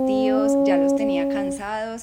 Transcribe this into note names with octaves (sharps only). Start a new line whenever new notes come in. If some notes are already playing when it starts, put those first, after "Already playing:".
Already playing: C4
C#4
C#4